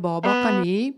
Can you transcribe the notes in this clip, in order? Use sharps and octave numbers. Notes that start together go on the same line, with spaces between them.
B3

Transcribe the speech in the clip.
baba kan hê